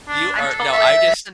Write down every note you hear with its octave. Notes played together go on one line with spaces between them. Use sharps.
D4
A4
E5